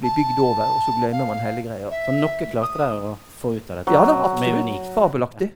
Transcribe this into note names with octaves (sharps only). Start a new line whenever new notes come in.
A5
F5
E5
D#6
F#3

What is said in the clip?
blir bygd over, og så glemmer man hele greia. Så noe klarte dere å få ut av dette? Ja da, absolutt. Fabelaktig.